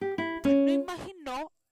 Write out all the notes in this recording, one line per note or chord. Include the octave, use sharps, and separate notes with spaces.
G4
E4
C#4